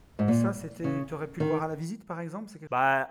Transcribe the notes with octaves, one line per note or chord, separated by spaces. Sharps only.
G#2
A#2
C#3
D#3